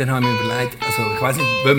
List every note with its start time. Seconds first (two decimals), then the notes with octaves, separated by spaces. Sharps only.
0.24 B4
0.82 A4
1.40 C5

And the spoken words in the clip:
dann habe ich mir überlegt, also ich weiß nicht, wollen